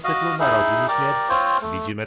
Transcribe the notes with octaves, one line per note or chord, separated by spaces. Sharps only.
F#4 D#5 F5
D#4 E4 G#4
G4 A#4 D5
C4 F4 C5 C#5
A3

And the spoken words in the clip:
cyklu narodzin i śmierci. Widzimy